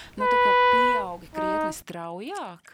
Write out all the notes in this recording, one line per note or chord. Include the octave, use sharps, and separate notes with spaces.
B4
D#4